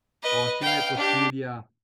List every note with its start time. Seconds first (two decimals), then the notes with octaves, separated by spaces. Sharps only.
0.23 B4 D#5
0.61 F5 G5
0.96 D4 G4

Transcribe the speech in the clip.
oče me pošilja